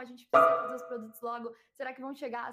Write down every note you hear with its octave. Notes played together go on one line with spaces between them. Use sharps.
B4 E5 D6 D#6 F6